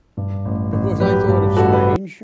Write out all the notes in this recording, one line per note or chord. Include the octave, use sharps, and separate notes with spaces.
G2
A1
A1
F#3 G4 B4
G2
A1 F#4 A4
B4